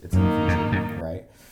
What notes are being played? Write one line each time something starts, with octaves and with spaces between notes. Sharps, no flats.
F#2 D#3 A#3 D#4
F2
F#2